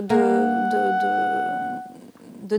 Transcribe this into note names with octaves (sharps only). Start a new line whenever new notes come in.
A#3 F#5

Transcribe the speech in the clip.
de- de-